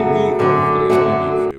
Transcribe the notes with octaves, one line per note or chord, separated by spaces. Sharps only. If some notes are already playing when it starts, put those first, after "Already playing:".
Already playing: F#2 C#3 F#3 A3
F#2 D3 F#3
F#2 D3 F#3 A3